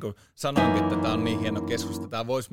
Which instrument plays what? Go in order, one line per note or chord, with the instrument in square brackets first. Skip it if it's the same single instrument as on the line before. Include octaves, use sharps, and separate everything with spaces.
[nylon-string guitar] F#2 E3 A#3 D#4 E5 G#5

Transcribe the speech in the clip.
kuin sanoinkin, että tämä on niin hieno keskusta. Tämä voisi